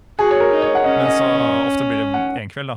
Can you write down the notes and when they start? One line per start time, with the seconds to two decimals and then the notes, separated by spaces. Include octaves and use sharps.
0.19 F#4 G#4
0.31 C#5
0.40 A#4
0.51 D#4
0.62 C#5
0.75 F#5
0.84 C#4 D#5
1.05 D#5
2.14 F#5